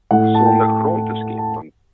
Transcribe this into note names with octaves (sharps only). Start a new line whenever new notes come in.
A2 A3 F#5
A5
G5
A5